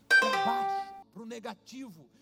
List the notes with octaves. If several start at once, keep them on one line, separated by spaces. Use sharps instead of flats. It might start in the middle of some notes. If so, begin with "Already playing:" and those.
G5
C5
G4